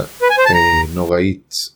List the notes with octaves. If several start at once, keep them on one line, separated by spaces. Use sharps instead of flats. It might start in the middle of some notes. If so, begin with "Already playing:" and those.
B4
G#5
C5
A5
A#5